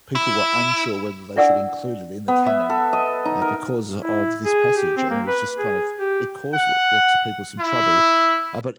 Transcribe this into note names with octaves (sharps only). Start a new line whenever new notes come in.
E4
D4 E4 D5 F#5 G#5 E6
B3
E5
A4
D#5
D#4
A#4
E4
G#4
G4
C4
A#3
B4
G#4
G4
F#5
E4